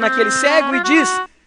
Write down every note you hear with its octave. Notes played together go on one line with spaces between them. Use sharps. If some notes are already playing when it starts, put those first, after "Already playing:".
Already playing: C4
C#4
C#4
F4
F#4
F#4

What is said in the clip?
naquele cego e diz: